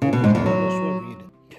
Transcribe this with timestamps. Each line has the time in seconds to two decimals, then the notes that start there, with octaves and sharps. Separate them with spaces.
0.02 C#3
0.13 B2
0.24 G#2
0.35 E2
0.46 F#3